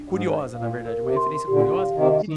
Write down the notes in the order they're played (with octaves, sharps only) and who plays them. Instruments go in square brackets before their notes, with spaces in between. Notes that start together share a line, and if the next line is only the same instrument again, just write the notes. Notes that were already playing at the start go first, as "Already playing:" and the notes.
Already playing: [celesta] D4
[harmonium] G#2
[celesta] C5
[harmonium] A#2 [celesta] F5
[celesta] A#4
[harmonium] C3
[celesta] C6
[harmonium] A#2 D3 [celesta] G4
[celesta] F5
[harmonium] C3 D#3